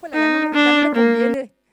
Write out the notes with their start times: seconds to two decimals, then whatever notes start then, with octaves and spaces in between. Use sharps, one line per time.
0.14 D#4
0.54 D4
0.95 A#3